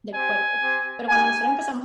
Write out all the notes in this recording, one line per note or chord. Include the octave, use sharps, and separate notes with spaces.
C4 G4 G#5
C4 G4
G#3 D#4 G4 G#5